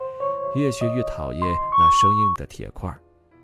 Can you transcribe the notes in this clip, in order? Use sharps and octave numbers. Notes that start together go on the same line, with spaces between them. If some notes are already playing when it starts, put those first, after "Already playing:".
Already playing: C5
C#5
D#5
C6
C#6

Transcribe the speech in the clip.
越学越讨厌那生硬的铁块儿